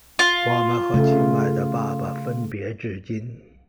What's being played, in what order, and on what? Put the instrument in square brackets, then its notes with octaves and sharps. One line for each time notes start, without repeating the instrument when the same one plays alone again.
[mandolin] F4
[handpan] C#3 A3